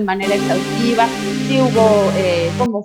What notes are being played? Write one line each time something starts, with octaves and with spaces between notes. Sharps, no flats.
D3 G#3 C4 G4
G2 D#3 G3 G#4